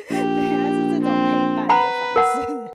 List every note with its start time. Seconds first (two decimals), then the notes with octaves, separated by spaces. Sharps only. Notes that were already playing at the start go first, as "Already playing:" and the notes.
0.10 A#1 G4
1.02 C4
1.69 B4 F#5 A#5 B5
2.16 A#4 F#5